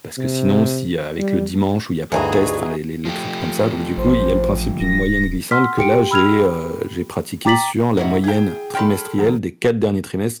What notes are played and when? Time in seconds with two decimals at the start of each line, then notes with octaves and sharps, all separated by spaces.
0.18 C3
1.19 G3
2.12 D2 G2 E3 D#4 F#4 G#4
3.05 F3 A3 G4
3.97 A1 C5
4.80 D1 A#6
5.51 F#5 C6 E6 F6 B6
5.77 G4 G5 C#7 D7
6.11 B5 E6 F6 G#6 F7
7.45 G5 A#5 D6 A6 B6 F#7
7.97 G#2 C3 F#3 D#4 E4 F#4
8.24 G#4 G5 G#6
8.75 A4 C#5 G5 B5 C6 F6
9.18 E2 D3 G3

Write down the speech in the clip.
Parce que sinon, si euh, avec le dimanche où il n'y a pas de test, enfin les, trucs comme ça, donc du coup il y a le principe d'une moyenne glissante que là j'ai euh, j'ai pratiqué sur la moyenne trimestrielle des quatre derniers trimestres,